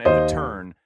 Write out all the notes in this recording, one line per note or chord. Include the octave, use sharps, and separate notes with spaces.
D#2 C5 D#5